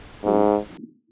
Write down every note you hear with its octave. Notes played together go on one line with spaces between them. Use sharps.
G#2